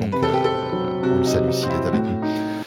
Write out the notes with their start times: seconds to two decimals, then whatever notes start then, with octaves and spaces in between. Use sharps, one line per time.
0.12 C3 B4
0.23 A4
0.33 G4
0.43 C4 A4
0.72 F#3
1.03 C3 F#4
1.26 D#4
1.32 C3
1.48 D#4
1.62 C4 F#4
1.70 E4
1.93 A2 F#4
2.22 D#4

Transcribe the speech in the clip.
Donc, euh, on le salue s'il est avec nous.